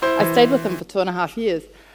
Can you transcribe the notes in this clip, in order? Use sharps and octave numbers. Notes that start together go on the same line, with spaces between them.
E4 C5
E3